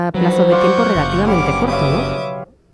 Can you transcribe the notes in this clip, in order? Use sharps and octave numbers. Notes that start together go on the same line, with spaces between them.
D#3 F3 F#3 C#4 D4 B4 C5
D5 F5 F#5 C6 C#6 G6
F#1
B1 C#3 G3 D4 C#5 F#5 B5 D6
B4 C#5 E5 F5 D6 D#6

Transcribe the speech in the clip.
plazo de tiempo relativamente corto, ¿no?